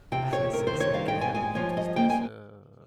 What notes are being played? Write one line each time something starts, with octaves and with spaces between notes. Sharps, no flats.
C3 G5
C3 C#5
C3 A#4
C5
D#3
C#5
G3 F5
G5
G#2
G#5
G#3 G#5
F3 C#5
G3 D#5
A#3 G5
G#5